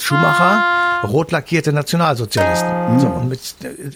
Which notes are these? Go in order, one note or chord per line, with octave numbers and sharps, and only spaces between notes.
F4
F3 D#4 G#4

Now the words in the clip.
Schumacher rot lackierte Nationalsozialisten. Mhm. So, und mit, äh,